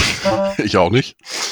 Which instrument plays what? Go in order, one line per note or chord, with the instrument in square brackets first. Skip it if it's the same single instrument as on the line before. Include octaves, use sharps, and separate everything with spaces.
[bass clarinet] G3
A2
G3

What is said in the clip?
ich auch nicht.